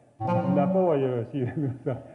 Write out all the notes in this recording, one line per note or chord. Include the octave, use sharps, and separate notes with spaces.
A2
F3
A2
F#3